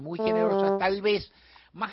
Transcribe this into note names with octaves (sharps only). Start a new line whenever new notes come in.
A3
G3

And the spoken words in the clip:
muy generosas, tal vez más